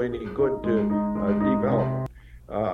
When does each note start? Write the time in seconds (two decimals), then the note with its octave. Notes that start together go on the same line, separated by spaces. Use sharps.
0.12 G#4
0.38 D#4
0.64 G#3
0.90 D#4
1.15 G#3
1.40 D#4
1.67 C3